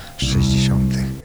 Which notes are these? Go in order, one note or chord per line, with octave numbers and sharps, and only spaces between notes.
C2